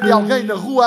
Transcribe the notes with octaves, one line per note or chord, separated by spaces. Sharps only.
G#3 G#4